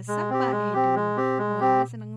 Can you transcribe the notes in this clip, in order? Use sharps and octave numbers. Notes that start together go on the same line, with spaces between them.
G#3
C4 G4
G#3
C4 G4
G#3
C4 G4
G#3
C4 G4